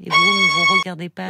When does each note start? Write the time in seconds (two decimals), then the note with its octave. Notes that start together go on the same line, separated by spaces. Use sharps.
0.11 C#6